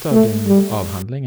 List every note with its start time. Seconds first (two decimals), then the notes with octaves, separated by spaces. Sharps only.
0.12 A3
0.47 G3